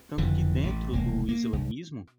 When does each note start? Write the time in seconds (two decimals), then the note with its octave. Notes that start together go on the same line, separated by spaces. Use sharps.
0.18 F#1 F2 D3 E3
0.63 A1 A3
0.93 E1 C2 A#3
1.29 A#3
1.53 C2